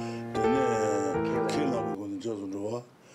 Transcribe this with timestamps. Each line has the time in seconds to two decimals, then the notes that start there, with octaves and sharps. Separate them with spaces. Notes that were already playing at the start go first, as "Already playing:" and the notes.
Already playing: A#2 F4
0.35 G4
0.44 A4
0.55 G4
0.74 A4
1.14 A2 E3 A#4
1.34 G4
1.54 F4
1.73 G4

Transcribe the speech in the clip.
tene kelami kunde chasun ruwa